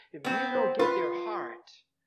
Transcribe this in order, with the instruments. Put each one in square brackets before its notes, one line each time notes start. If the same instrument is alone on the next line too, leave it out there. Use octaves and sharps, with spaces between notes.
[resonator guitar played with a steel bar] B3 C4
[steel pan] C5
[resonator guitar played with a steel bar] F4 [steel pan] B4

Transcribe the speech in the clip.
If you don't get their heart